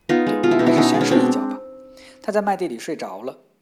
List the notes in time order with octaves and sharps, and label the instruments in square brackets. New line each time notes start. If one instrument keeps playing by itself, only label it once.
[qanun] B3 D#4 F4
G#3
B2 F4
E4
B2 D#4
D4 E4
B3 C#4 D#4
G#3
C#4
B2 C4 D4